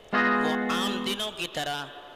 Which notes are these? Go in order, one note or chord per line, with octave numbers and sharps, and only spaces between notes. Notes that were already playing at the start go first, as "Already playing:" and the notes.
G#3 B3 F4 F#4 G#4 D#5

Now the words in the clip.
وہ عام دنوں کی طرح